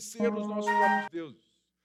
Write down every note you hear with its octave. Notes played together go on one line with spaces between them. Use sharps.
G#3
A#5
G5